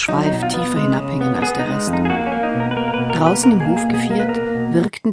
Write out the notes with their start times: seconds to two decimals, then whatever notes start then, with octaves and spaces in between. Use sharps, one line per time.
0.08 F#3 D#4
0.26 D#4
0.31 B2
0.43 F4
0.54 B3
0.76 G#3
0.98 C#3
1.21 B3
1.42 B3 G#4
1.59 D#4
1.65 G#3
1.87 F2
1.93 D#4
2.05 G#4
2.09 A#3 F#4
2.26 C#4
2.32 A#3
2.43 D#4
2.54 B2
2.60 A#4
2.71 B4
2.76 A#3 A#4
2.88 A#4
2.94 B4
2.99 B2
3.10 A#4
3.21 A#3
3.26 B4
3.43 B2 A#4
3.60 G#4
3.65 A#3
3.77 G#4
3.89 B2
3.94 G#4
4.10 A#3 A#4
4.20 B4
4.29 A#3 A#4
4.55 B2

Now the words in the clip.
Schweif tiefer hinabhingen als der Rest. Draußen im Hofgeviert wirkten